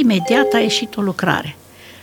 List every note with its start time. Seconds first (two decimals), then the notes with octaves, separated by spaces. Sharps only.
0.20 G5
0.25 C5
0.31 G#4